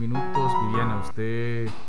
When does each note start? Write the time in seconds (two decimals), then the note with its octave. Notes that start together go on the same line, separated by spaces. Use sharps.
0.15 F#3 G#5
0.35 A#5
0.45 F#3 A#5
0.55 B5
0.74 C#2 C#6